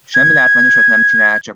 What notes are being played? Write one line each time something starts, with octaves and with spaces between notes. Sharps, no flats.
G#6